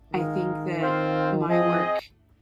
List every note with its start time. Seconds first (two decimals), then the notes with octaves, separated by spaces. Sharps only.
0.14 D#3 G#3 D#4 A#4 F5
0.80 C4 F4 C5 F5
1.48 F3 C4 G#4 D#5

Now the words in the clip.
I think that my work